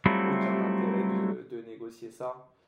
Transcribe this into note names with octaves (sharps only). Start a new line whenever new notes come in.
F#3 G3 A3 C4 E4 F4